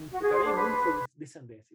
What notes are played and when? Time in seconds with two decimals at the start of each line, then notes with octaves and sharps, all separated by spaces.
0.11 F#4
0.22 G#4
0.33 C5
0.44 D4
0.56 B4